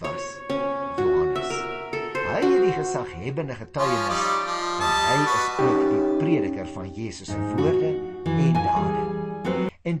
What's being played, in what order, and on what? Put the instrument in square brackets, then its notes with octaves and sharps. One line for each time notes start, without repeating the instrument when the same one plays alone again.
[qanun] C#5
C#4
F#4
E5
A#4
A4
C5
F#4
[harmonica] F3 C#4 F4
G3 D#4 D5
F3
G3 D#5 A5
F#4 B4
[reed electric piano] C#4 D#4 G4
[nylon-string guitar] G#2 D#4
F#4
E3
G#5
G3 G#4
F#3 C4 F#4 B4 C5